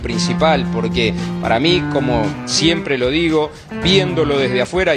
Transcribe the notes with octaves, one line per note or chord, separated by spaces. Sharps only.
F3
D3
B2
G3
A3
D3
C3
B2
G3